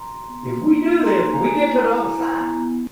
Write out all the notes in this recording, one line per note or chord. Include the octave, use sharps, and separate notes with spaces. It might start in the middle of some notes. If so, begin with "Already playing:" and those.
Already playing: A#5 C6
F#4
B3
A#3
A#3
D#4
F#4 A#5 C6
A#3
G#5 A#5
F#4
E4
E4
E4
E4
B3
B3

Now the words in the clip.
if we do this, we get to the other side,